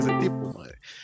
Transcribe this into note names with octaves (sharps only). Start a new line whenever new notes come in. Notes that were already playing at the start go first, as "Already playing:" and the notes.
Already playing: C3 A3 C4
G4